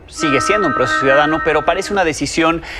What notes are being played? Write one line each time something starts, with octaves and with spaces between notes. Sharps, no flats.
D#4 D#6 E6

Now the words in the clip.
Sigue siendo un proceso ciudadano, pero parece una decisión